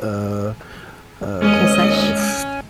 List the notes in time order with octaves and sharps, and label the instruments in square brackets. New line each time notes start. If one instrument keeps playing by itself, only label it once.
[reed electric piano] G#3 [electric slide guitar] C#4 [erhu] D#5